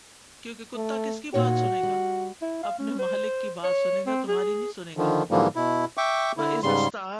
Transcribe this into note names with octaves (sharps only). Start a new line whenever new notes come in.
A3
A#2 D#4 F#4 C#5
G3
E4
F5
C#4
C5
C#5
C4
G#4
D3 D#3 F3
G#2 D3 E3 F3 G3 A#3
B2 E4
E5 G5 C#6 D6
D3 E4
G#2 C#3 G3 C6